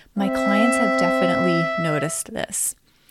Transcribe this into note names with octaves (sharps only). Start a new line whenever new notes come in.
C4 E5